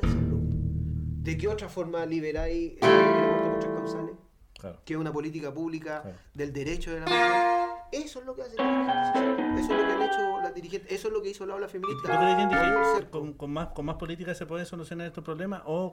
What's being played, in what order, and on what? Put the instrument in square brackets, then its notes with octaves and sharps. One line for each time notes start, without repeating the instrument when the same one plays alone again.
[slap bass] D#1 D#2 A2 E3
[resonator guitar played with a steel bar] E3 G3 A3 F4 G4
[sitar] A#3 F4
[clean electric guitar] B3 C4 C#5
B2 G5
C4 E4 A4 C5 C#5
B3 D#4
C#4 E4 G4 G#4 B4
G4 G5
[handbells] D6
F#4 A#4 F5 G#5
C#4 F5 F6 A6 C#7
A4 B5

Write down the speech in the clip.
a hacerlo. ¿De qué otra forma liberáis eh, el aborto por tres causales? Claro. Que es una política pública Claro. del derecho de la mujer. Eso es lo que hacen los dirigentes sociales. Eso es lo que han hecho las dirigentes. Eso es lo que hizo la ola ¿Y feminista. ¿Tú crees que con, con más, con más política se pueden solucionar estos problemas o